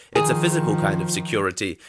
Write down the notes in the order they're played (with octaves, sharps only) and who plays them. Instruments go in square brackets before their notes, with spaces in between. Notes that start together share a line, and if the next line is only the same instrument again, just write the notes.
[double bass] D#3 F3 [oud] G#4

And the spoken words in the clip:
It's a physical kind of security.